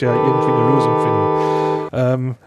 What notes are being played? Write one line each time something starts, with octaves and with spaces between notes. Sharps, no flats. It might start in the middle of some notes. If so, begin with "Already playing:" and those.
D#3 G4 A4 B4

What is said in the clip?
ja irgendwie eine Lösung finden. Ähm,